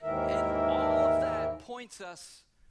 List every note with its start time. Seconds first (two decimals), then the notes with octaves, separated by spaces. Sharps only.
0.02 D#2 G#2 D#3 E3 A#4 E5